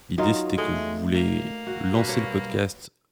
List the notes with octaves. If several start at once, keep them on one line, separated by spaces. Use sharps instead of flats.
D#3 F#3 D#4 F4
G#3 A3
A#3
F#4
G2 B2 F#3 B4
C#5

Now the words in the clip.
L'idée, c'était que je voulais lancer le podcast